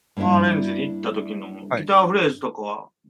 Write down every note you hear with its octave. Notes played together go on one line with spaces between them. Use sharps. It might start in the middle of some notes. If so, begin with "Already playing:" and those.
G2 A#3 C#4 D4 E4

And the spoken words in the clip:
ファーレンジに行った時のはい。ギターフレーズとかは、